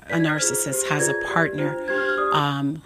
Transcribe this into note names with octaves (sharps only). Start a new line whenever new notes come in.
D#4 B4 D5 B6
G#6
F6
F4 G#4 C5
G4 C5
F4 G#4 B4 D5 G#6
G4 D5
D4 F4 C5
D4 G4 C5 G#6
F6
F6
G4 D5 D#6